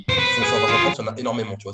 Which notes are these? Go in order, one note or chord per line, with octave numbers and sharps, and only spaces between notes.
C5
B4
G#4
F4
G#4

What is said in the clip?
qui font 120, 130, il y en a énormément, tu vois.